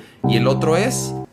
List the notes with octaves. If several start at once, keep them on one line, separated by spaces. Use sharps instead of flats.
C2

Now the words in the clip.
Y el otro es,